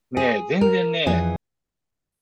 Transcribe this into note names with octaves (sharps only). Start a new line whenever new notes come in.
G#4
A#4
F2 E3 G#4